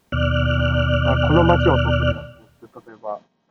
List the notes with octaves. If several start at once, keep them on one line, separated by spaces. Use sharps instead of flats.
D#2 B2 D5 F6 F#6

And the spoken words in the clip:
あのあこの街を訪れようと思って、例えば、